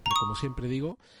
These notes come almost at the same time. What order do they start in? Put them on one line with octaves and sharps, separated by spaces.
A#5 C#6 D#6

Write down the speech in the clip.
Pero como siempre digo,